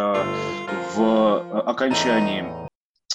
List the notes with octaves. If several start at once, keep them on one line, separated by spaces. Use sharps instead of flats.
G1 A3 F4
F3 F4 A#4
E2 A2 D#4 A5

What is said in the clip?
в окончании